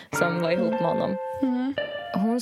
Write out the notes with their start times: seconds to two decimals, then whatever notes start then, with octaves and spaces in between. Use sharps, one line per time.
0.13 D3 F#3 A#5 F6
0.33 C5
0.72 C5 A5
1.78 D5
1.99 F5